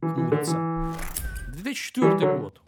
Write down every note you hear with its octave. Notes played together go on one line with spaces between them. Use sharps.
E3
E3
D3
E3
E3 G3
D3 F#3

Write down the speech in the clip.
хмуриться. 2004 год.